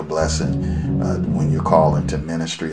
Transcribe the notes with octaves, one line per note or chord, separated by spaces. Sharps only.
D#2
C#3 F#3
D#2
C#3 F#3
F2
D3 F#3 A3
F2
D3 F#3 A3
C#2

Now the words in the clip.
a blessing uh, when you're called into ministry,